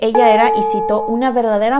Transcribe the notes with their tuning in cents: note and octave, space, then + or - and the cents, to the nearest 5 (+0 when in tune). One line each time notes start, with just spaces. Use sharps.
A4 +25 G#5 +35